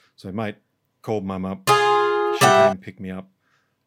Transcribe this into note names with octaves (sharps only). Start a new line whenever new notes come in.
F4 G#4
G3 E5 F#5 G5